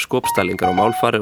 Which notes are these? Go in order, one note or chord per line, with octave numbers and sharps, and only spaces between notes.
A#5
C7
F#5
F#5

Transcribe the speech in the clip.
skopstælingar og málfari